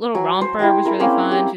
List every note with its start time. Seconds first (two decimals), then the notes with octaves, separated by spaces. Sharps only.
0.15 F#3 G#5
0.41 C5
0.59 E4 G4 E5 G5
0.85 E4 G#4 A#4
1.00 A#3 C4 C#4 A#4
1.31 G4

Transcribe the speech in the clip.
little romper was really fun. She